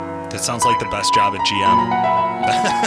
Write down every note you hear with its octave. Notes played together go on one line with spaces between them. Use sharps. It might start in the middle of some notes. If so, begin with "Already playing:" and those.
Already playing: F#2 E3 A#5
B5
B5
A#5
A#2 F#3 B5
A#5
F#5
E5
E5
F#5
G#5